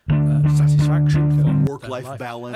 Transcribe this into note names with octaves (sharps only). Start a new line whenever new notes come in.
D2 D3 A3 D4
D2 D3 A3 D4
D2 D3 A3 D4
D2 D3 A3 D4
D3 G3 C4